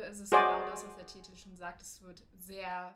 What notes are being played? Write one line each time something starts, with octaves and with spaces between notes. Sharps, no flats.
F#4 G#4 C5 D5 D#5 G#5